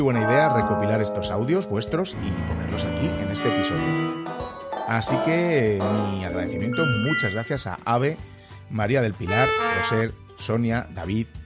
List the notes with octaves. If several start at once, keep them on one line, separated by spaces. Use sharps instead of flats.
A3 D#4 G#4 E5
G#2
E2 A2 C#4
D4
D4 F#4 G#4
D#3 E3 B3 E4
B3
C#5
G5 A5
G3 A3 E4 F4
E3 F#3 C4 C#4 G#4
C4 D4 A4 C#7
A#2 A3 B3
F6 F7 G7
F6 B6
A4
A#3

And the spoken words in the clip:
buena idea recopilar estos audios vuestros y ponerlos aquí en este episodio. Así que mi agradecimiento, muchas gracias a Ave, María del Pilar, Roser, Sonia, David,